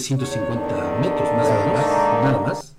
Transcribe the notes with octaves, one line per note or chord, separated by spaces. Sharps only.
E2 C#5
D3 D#3 D4
G#2 A#3 D#4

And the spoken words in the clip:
150 metros más Nada o menos, más. nada más.